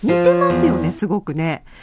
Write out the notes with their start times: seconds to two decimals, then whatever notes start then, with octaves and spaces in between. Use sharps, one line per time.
0.08 F3 F4
0.50 E2